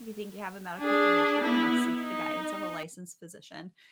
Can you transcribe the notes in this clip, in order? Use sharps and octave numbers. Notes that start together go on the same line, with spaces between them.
D4 G#4
B3 E4
D#4